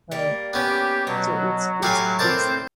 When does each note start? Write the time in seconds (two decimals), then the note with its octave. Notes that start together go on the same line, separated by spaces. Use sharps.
0.11 G3 A#3
0.53 B3 C#4 G4
1.07 B2 F#3 A5
1.83 A2 E4 G4 F5 G#5
2.19 C4 A#4 C5 D5 A5